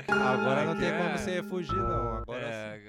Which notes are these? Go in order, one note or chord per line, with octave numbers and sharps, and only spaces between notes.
G#3 G4 A4 G#5 F6
G#1 A#2 E6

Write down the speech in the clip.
Agora, agora não tem é... como você fugir, não. Agora é, sim.